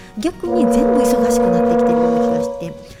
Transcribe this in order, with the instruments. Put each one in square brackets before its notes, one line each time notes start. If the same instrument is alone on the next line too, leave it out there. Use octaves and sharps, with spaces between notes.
[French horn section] A#3 B4 C#5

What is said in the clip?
逆に全部忙しくなってきてるような気がして。